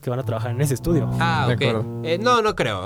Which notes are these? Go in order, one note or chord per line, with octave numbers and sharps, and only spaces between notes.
A2
B1
G2
A#2